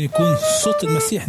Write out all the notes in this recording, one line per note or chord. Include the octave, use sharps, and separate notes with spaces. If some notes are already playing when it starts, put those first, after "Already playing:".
D#5
D5
D#5
D5
A4